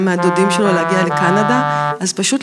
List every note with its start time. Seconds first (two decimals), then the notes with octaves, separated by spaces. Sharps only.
0.17 F3
0.63 E3
1.09 D3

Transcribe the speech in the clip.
מהדודים שלו להגיע לקנדה, אז פשוט